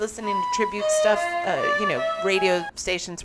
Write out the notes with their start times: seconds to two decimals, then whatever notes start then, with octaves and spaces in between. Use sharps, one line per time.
0.24 B5
0.79 D#5
1.15 F4
1.57 D5
1.97 E5
2.35 G#5